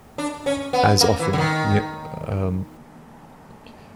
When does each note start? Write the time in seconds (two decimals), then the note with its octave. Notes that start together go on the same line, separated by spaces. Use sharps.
0.18 D4
0.46 C#4
0.73 B3
1.01 A#3
1.19 E3
1.33 D3
1.38 D#3